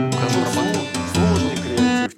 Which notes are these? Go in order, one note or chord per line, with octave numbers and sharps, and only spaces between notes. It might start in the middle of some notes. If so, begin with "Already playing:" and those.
Already playing: C3
B3
F3
D4
D4
F2
F2
D4
D4
B3